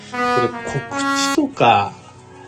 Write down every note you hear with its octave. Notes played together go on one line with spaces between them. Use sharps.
B3
A#3
C#4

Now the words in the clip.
これ、告知とか、